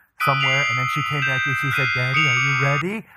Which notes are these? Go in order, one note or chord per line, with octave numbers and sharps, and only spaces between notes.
D#6 E6 F#6 B6 D7 D#7
B6 C7 D7 F7 F#7
G6 E7 F7
F6 F#6 B6 C7 D#7
D#6 C#7 D7 E7 F7
D6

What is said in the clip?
somewhere, and then she came back and she said, Daddy, are you ready?